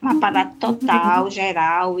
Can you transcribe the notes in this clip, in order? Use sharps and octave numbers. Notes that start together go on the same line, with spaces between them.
D#4
C#4
A#3
C4
A#3
G#3
C4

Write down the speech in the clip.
um aparato total, geral